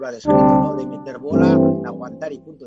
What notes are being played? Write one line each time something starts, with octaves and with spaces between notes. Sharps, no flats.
D2 C3 G3 C4 D4
G2 E3 A3 C4